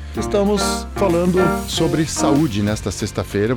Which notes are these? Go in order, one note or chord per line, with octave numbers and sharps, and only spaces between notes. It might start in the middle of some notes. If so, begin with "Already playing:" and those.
A#2
G3 A#3
A#2
G3 A#3
F3
A#3 D#4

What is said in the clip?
Estamos falando sobre saúde nesta sexta-feira.